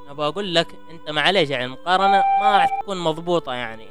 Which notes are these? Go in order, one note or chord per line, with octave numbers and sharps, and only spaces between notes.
G5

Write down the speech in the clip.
أبغى أقول لك انت معليش يعني المقارنه ما راح تكون مضبوطة يعني.